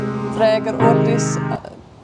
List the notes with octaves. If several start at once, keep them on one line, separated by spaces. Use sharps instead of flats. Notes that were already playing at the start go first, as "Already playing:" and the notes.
Already playing: C3 G#3
C3 D#3 G#3